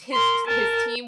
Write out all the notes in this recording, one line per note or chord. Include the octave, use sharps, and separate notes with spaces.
A#4 C6
A#4 A5